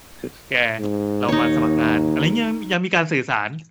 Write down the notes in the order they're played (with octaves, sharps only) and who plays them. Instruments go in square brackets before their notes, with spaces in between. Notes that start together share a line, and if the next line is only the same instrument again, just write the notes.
[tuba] G#2
[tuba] D#2 [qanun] D#4 C#5